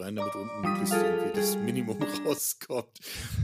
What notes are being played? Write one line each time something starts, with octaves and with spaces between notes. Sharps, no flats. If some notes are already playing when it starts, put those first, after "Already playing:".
D5 A#5 D6
F3 G3 D#6 B6
F4 G#4 A4 F5
G3 G#4
D4 A#5